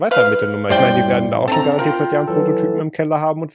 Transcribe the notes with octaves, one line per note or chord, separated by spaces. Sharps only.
B4 F5
F#2 A2 G3 C5 D5 G5
C4 D4 A4 A#5
F4 A#4 G5
E3 F#3 A4